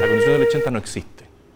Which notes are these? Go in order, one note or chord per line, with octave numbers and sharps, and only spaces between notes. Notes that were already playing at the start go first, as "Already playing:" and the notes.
Already playing: A#4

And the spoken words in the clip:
La Constitución del 80 no existe.